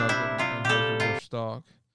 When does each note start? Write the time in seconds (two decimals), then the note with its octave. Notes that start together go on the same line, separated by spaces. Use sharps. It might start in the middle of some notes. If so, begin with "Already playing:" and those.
Already playing: C3 C4 D4
0.09 G3 E4
0.38 C3 F4
0.65 G3 G4 A4
1.00 C3 F4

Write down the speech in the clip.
I was looking at Anheuser Busch stock.